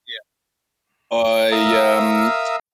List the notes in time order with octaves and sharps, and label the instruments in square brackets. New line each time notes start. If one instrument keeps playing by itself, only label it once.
[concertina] A#4 E5 F5 A#5 D#6 E6